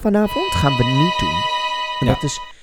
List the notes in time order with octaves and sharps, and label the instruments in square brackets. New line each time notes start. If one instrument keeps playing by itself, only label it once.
[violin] D#5 B5